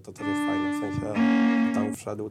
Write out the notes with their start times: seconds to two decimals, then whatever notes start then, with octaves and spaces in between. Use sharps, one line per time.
0.19 D4
1.14 A#3 C#4